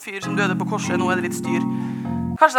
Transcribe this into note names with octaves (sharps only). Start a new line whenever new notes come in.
C3 F3 G#3 C4 D#4
G#2 G3 A#3 C#4 F4
C3 G3 A#3 C#4
F2 C3 F3 A#3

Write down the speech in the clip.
fyr som døde på korset, nå er det litt styr. Kanskje